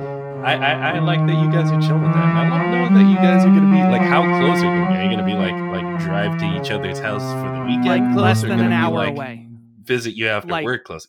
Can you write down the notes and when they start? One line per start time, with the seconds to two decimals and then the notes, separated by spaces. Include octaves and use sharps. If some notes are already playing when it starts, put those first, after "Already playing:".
Already playing: C#3
0.35 C3
0.91 D#3
2.03 E3
2.59 F3
2.87 G3
3.16 F#3
3.43 G3
3.71 F#3
3.99 F3
4.83 F#3
5.39 F3
5.95 E3
6.51 C#3
7.08 C3
7.63 B2
8.20 A2
8.47 A#2